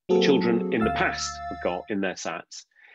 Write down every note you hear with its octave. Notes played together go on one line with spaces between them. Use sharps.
F#3 A#3 C4 F#4 G#4 A4
D2 F5 E6 A6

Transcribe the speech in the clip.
children in the past have got in their SATs.